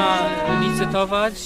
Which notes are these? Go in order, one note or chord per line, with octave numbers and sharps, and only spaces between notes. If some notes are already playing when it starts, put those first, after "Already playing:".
Already playing: F#3 C#4 D#4 E4
D#2 D#3 A3 C#4 F#4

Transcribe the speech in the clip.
e, licytować